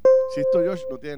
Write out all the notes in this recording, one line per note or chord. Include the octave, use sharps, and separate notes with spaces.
C5